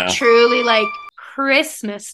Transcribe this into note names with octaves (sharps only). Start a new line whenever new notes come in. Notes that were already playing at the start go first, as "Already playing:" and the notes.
D6